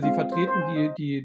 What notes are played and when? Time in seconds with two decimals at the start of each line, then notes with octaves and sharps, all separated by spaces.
0.03 G#3 C4 F4 F5
0.32 C5
0.47 C5
0.62 G#5
0.76 D#5